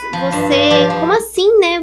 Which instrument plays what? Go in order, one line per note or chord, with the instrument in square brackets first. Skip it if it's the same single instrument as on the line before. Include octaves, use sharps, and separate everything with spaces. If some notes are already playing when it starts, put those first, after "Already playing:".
Already playing: [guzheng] B4
F3
G2
G2
F3 G4
F3